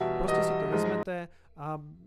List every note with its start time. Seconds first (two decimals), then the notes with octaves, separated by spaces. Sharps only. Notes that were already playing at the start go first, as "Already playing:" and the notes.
Already playing: E2 B2 G3 E5
0.28 E2 B2 G3 D#5
0.72 G#2 F3 G#3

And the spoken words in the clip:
Prostě si to vezmete a